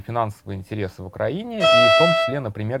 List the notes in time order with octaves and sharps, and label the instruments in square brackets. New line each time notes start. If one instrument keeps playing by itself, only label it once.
[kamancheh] E5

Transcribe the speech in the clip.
финансовые интересы в Украине, и в том числе, например,